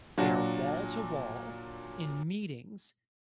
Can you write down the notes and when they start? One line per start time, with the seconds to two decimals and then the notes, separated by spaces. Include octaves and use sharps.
0.17 A#2 F#3 D4 F#4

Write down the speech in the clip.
they are wall to wall in meetings.